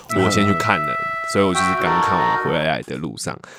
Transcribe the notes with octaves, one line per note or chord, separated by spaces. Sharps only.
E5
F#4 E5 G5
D#4 F#4 A4 A#4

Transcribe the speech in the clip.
我先去嗯。看了，所以我就是刚看完回来的路上，